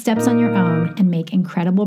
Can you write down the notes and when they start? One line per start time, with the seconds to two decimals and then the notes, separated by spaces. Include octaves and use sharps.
0.16 A#2 A#3 D#4 A#4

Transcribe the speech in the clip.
steps on your own and make incredible